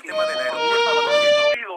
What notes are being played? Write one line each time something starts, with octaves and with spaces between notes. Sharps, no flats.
D#5
A#4
D5